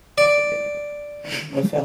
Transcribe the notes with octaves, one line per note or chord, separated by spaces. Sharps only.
D5